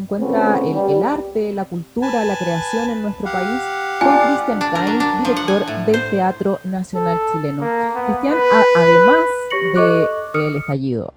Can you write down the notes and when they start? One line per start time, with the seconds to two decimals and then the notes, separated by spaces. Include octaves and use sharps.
0.20 C#3 A3 B3 C4 F4 C#5
0.73 G3
2.02 B4 G#5 A5
3.25 G4 F5 F#5
4.01 D4 F4 G#5
4.61 D4
4.75 A#4
4.87 F#3
5.00 D4
5.25 F3
5.37 F#5
5.48 G#5
5.68 A2
5.94 C5
6.95 A4
7.61 A#3
7.95 B3
8.32 B4
9.50 G4 C#5 C#6 A#6 C#7 F#7
9.76 A4 D#5 C#6 D6 F#6
10.34 D#6 F6 C#7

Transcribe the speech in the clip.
encuentra el, arte, la cultura, la creación en nuestro país, con Cristian Caim, director del Teatro Nacional Chileno. Cristian, además del el estallido,